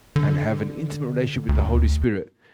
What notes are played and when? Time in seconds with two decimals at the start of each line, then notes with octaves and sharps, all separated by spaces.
0.16 D3
1.49 D2